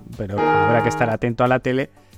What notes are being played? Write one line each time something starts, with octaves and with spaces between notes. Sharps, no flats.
D#3 G#4 A#4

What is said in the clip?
pero habrá que estar atento a la tele